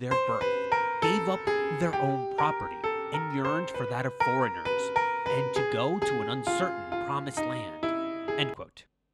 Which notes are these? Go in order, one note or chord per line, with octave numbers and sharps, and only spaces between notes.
C5
B4
A#4
A4
G#4
G4
A#4
A4
A#4
C5
B4
A#4
B4
A#4
B4
G#4
G#4
F4
F4
D#4
E4
G#4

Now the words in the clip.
their birth, gave up their own property, and yearned for that of foreigners, and to go to an uncertain promised land. End quote.